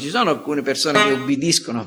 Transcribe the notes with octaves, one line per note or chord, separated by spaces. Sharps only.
G#3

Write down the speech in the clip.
ci sono alcune persone che ubbidiscono